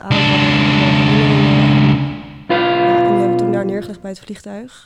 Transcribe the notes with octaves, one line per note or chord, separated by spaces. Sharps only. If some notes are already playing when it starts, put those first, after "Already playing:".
C#2 D4
B1 F4 B4 F5